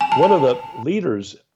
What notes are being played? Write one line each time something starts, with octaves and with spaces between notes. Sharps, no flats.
G#5
A5
A5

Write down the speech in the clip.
One of the leaders